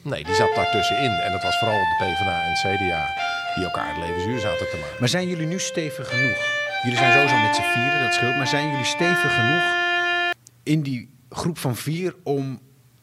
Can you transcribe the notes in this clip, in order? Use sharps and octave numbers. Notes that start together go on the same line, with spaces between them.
A4
F5
F5
A5
G5
F5
F5
D4
A4
C5
C5
D5
D5
G5
F4
D4
F4
D4
D4
F4